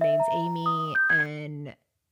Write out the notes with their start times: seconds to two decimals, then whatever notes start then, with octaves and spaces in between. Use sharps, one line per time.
0.01 E5
0.20 A#5
0.66 D#6
0.95 G6
1.10 G#6